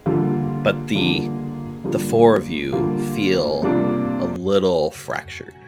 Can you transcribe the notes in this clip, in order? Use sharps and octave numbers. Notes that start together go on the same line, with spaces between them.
D3 G3 A#3 F4
D3 G3 A#3 F4
D3 G3 A#3 F4
D3 G3 A#3 F4
C3 G3 A#3 D4 F4